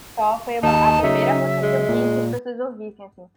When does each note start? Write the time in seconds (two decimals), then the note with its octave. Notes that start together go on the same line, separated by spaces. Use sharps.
0.63 D#2 D#4 A5
1.03 C#3 F#3 E5
1.62 G#3
1.89 A#2